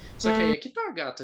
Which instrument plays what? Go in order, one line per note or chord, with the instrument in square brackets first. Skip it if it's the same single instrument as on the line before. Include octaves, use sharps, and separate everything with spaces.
[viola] A3